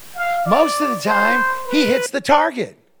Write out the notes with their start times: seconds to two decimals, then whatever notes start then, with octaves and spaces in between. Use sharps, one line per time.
0.15 F5
0.46 D5
1.06 C5
1.67 B4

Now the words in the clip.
Most of the time, he hits the target.